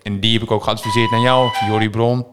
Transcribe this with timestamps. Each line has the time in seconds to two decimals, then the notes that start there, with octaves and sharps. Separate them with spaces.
0.83 B5
1.54 G5